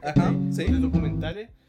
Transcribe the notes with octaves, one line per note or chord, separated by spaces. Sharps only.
C#3 F#3 C#4
D#2 B3 C4
G#1 E2 D#3 E3